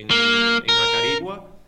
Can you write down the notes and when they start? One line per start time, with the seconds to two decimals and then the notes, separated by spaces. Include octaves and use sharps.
0.11 A#3
0.69 A#4